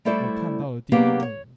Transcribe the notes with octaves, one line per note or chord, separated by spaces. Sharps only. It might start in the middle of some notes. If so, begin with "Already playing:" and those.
G3 A3 E4 A4 C5 D5
F#3 A#3 B3 D4 G4 G#4
C#5